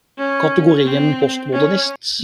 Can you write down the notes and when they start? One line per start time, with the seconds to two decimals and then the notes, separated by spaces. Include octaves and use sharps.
0.18 C#4
0.85 C4
1.52 C#4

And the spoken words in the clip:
kategorien postmodernist.